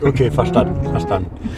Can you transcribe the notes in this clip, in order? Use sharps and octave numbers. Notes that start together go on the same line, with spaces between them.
D2
F3 F#4
C#3
E2 G#4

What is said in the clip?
Okay, verstanden, verstanden.